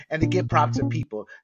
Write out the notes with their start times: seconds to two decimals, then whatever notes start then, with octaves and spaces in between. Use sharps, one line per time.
0.22 A#2 D4
0.52 A#2
0.76 C4
0.81 A#2 C#4